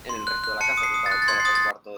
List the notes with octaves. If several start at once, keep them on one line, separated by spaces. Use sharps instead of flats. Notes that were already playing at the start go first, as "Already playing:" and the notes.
C6
F#6
F#6
A5 C#7
D#6
C7
D#6
A6
F#6
A6
C6 G#6
C7
D#6 A6
A6